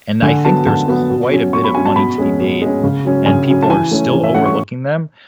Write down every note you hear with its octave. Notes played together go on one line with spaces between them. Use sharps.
D3 G#5
F#3 B3 A5
D3 A5
F#3 B3
B2
F#3 C#4
B2 C#6
B5
F#3 C#4 G#5
A5
B2 B5
G#3 C#4
B2
G#3 C#4
C#3
F#3 C#4
C#3 G#5
F#3 C#4
A5
E3 G#5
A3 C#4
E3
E5
A3 C#4 F#5
C#6